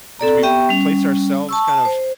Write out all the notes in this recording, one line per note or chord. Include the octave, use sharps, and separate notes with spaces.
C4 A4 D5 A#5
B3 G4 E5 G5 C#6
G3 C#4
A5 C#6 E6
A5
C5